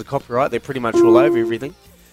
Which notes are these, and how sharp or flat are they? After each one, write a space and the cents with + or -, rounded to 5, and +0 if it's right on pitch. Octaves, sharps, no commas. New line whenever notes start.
F4 -25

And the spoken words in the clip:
of copyright. They're pretty much all over everything.